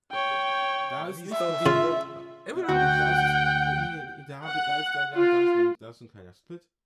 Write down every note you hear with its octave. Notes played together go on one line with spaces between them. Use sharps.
C#5 G5
E5
C#3 F4
D2 F#4 F#5 G5
F#5
F4